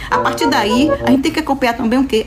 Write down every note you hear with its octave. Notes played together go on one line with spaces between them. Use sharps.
A#2 B4
A#2 A#4
A#2 B4
C#5
A#2